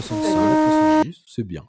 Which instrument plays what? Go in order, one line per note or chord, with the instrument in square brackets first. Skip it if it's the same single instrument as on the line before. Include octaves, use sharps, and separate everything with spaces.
[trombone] D#4